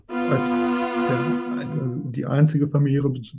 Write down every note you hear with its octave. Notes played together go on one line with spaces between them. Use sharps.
B3 F4